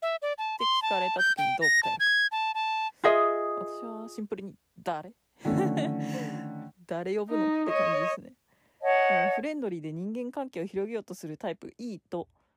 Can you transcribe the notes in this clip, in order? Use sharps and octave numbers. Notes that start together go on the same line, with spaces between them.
E5
D5
A5
C6
A5
G6
G5
A#6
A5
G#6
A5
A5
F4 G#4 D#5 E5
D3 D#3 F3 A3 C#4
D#4
C#5 D#5
C#5 D#5 F#5 A5